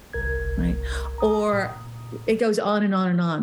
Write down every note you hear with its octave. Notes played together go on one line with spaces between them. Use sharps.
G1 C2 A#4 G#6
A#5 D#6
A#2